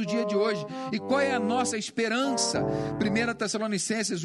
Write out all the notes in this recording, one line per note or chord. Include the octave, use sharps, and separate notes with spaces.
G#3
C4
G2
C3 G3 A#3
C2 A2 D3 G4